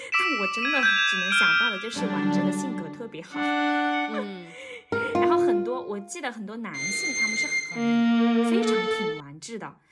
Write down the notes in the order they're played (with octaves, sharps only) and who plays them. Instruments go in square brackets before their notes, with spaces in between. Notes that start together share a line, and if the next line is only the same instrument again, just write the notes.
[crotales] D6 E6 B6 D7 E7
G#6 D#7
G6 G#6
G#6 E7 F7
F6 D7
[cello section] D3 F#3 G3 D4
[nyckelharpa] D4 F#5
[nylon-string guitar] A#4
F4
[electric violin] C7
A#3
A4